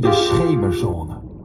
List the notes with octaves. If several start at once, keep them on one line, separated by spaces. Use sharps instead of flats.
F4 G4 G#4